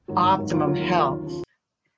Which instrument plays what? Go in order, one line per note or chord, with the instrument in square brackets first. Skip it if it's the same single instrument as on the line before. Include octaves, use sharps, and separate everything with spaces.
[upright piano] G#2 D#3 F#3
G#1
G#2 D#3 F#3
D#2 F4
D#3 F#3
D#2 F4
D#3 F#3
D#2
C#3 F3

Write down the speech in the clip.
optimum health.